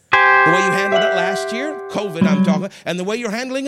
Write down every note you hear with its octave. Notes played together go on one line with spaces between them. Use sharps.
G4 C5 G#5
E5 F#5
F#3 G3